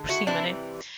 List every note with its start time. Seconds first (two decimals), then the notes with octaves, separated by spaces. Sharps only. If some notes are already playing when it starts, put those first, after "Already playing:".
Already playing: D3 G#3
0.09 E4 F#4
0.26 C3 E3 G3 D4 E4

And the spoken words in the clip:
por cima, né?